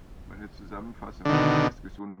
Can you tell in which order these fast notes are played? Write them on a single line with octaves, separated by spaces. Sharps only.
D3 D#3 B2